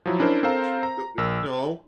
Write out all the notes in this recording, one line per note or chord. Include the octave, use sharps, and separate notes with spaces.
F3 F#3 E4
C#4 D4 E4 A#4 C5
C4 A4 A#4 C5 F5 A#5
A#5
A#1 A#4 E6